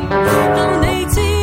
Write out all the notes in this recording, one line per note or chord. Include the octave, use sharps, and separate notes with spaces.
G3
G#2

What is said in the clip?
当你知